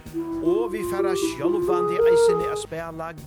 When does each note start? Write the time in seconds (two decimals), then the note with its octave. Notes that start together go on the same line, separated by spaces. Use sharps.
0.14 E4
0.45 F4
0.75 F4
0.99 G4
1.22 E4
1.44 F4
1.68 G#4
1.99 A#4
2.29 G#4